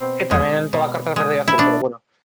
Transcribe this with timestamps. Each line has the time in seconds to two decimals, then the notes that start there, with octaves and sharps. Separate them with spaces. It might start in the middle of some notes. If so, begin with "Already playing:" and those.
Already playing: B2 C4
0.31 G#3
0.73 B2
1.16 G#3
1.48 E4
1.58 B2 D4